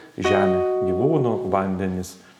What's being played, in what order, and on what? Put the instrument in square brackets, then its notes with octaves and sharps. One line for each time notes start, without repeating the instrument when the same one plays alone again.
[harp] F#4 D#5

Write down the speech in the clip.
žemė gyvūnų, vandenis